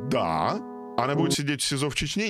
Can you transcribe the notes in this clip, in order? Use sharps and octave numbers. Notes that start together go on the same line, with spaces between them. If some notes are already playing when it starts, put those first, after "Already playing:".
Already playing: G#3 B3
C#3 F3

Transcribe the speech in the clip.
Да. Она будет сидеть в СИЗО в Чечне?